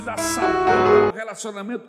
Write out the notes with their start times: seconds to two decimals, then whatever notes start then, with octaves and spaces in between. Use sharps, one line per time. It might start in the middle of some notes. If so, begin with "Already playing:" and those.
Already playing: G#2
0.17 E4
0.42 F#4
0.67 G#2 F#3 B3 F#4
0.86 G#4